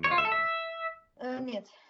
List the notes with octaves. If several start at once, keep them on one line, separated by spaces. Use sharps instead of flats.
C#5
F4
E5
A4
E5